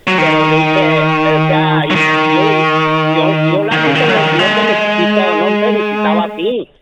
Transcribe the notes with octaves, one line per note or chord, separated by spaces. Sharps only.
F#3
D#3
F#3
D#3
D#3
C#3
D#3
F#3
D#3
G#3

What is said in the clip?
pero le dije, o sea, yo, yo, yo la neta no, no te necesito, no te necesitaba a ti.